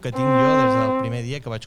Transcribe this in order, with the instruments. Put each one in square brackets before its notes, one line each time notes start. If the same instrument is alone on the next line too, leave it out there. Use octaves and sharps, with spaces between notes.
[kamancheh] C4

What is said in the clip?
que tinc jo des del primer dia que vaig